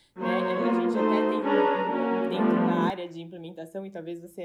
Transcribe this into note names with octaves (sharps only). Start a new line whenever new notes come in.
F#3 A#3 C5 C#5
A#3 B3 F4
A3 D#4 F#4 C5
C#4 D4 G#4 B4 A#5
A#3 C#4 F#4 A#4
F3 G3 A3 B3 D4